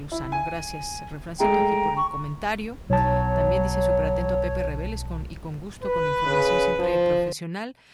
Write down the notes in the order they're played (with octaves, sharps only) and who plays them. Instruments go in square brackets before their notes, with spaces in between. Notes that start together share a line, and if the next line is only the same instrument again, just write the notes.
[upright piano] E4
G#5
[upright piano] G#3 A3 [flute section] G5 A#5
[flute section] C#6
[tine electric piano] B1 A5 [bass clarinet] F#3 [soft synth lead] C#5
[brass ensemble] B4
[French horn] C#3
F3